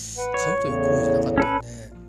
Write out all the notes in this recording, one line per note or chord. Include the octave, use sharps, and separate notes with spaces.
B4 F#5
C#5
E2 A2 C#3
C#4 A4 B4